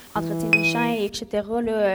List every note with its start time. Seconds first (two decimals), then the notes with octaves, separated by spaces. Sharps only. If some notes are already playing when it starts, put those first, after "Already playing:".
0.16 E3
0.53 D#7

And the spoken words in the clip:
entretien des champs, etc.